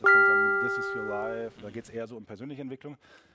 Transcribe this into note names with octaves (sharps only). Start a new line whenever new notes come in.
G4 F6 B6